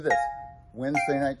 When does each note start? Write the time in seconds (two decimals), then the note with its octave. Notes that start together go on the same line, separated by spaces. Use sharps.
0.10 F5 G#5 A#6
0.95 F5 G5 C7 D7